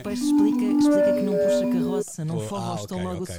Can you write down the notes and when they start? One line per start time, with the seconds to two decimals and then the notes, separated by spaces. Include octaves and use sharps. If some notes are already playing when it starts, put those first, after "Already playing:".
0.06 B3
0.21 D4
0.37 B3
0.52 B3
0.68 D4
0.85 D5
1.00 B3
1.16 G#4
1.32 D5
1.48 B3
1.64 B3
1.80 G#4